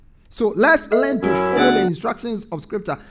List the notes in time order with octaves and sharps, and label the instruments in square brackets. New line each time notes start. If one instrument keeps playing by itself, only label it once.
[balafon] A4 D#5 E5
[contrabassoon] F#2 [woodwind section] C#4 E4
[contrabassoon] D2 [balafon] B3 F#4 G#4 [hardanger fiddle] D5 F#5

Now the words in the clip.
So let's learn to follow the instructions of scripture.